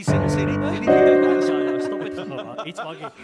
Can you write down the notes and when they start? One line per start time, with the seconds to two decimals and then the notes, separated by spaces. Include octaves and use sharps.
0.08 G1
0.87 D4 F#4 C5 C#5 D#5